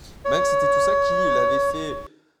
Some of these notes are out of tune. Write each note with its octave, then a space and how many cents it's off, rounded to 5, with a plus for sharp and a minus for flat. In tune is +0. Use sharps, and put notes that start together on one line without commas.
C#5 +20